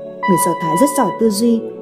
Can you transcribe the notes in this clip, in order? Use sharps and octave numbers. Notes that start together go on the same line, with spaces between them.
B5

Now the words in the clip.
Người Do Thái rất giỏi tư duy,